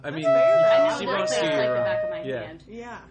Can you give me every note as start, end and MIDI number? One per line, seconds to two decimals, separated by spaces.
0.25 0.90 76
1.15 2.38 75